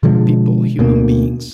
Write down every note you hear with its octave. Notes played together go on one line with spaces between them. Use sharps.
B2 D3 F3 G#3
D2 B2 A#3